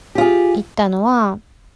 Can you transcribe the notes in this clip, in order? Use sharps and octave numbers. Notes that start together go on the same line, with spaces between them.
F4 G4 G#4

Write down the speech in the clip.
行ったのは